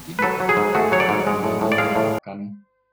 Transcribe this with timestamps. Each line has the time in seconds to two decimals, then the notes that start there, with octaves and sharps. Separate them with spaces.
0.19 B4
0.22 F#3 A4
0.40 F#3
0.49 G#4
0.57 G#2
0.75 A3 F#4
0.92 F#3 C#5
1.00 D5
1.09 G#2
1.27 G#3
1.44 A2
1.61 A2
1.72 D5
1.78 G#3 F5
1.96 A2